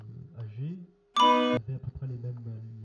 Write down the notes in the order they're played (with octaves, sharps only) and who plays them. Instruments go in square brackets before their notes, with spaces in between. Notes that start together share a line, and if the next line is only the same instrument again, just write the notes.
[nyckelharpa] B3 D#4 [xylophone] B5 D6